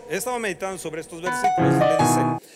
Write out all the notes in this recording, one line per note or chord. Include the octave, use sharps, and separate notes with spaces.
B3
F#5
C#3 E3 F3
D5 D#5
B2 D#3 E4 G#5